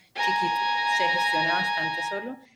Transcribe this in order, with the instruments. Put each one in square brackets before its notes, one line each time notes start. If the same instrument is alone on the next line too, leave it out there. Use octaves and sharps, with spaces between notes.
[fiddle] G#5 A#5